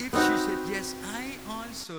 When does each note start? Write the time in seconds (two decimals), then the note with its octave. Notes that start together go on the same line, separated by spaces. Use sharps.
0.13 B3 C4 D#4 F#4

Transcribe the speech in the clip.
if she said, Yes, I also